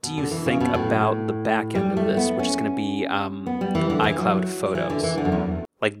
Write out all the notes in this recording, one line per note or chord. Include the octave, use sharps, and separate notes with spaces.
B2
D3
E3
C#3
B2
A2
G3
A3
B3
C#4
B3
G3
E3
D3
E3
F#3
E3
D3
E3
D3
F#2
E2